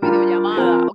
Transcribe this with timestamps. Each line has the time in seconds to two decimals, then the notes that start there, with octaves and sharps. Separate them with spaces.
0.02 G3 D4 F4 A#4
0.57 F3 C4 F4 A#4